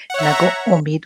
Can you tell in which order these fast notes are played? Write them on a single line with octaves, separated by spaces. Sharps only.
F#5 C#5 E5 A#5 C#6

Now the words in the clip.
نگو امید